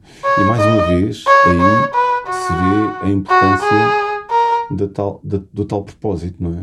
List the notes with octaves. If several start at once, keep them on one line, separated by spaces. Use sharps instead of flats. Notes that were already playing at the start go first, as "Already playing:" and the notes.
C#5
D#5
C#5
C#5
B4
F#4
F#4
G#4
A#4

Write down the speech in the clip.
E mais uma vez, aí se vê a importância da tal, da, do tal propósito, não é?